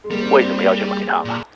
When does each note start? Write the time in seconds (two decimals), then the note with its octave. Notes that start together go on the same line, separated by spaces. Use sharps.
0.04 G#3
0.10 G3 A#3
0.20 C4
0.26 D4
0.41 C4
0.57 A#3
0.73 G#3
1.25 A#2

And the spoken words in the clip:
为什么要去买它嘛？